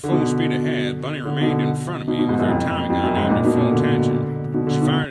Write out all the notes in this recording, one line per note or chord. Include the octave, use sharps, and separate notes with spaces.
D3
B2
D3
D3
B2
D3
B2
B2
G#2
F#2
F2
F2
F#2
G#2
A#2
B2
A#2
D3
B2
D3
B2